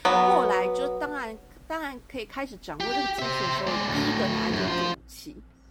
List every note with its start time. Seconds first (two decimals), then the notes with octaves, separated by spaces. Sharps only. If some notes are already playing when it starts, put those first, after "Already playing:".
0.05 F#3 B3
2.80 G4
3.19 C5 E5
3.67 G#3 D5
3.88 D2 A2
4.53 F#2
4.68 F4 C5